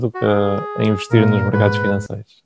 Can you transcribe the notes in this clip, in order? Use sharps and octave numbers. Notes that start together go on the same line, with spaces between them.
F#4
G#4
A#2 A#4
G#2 B4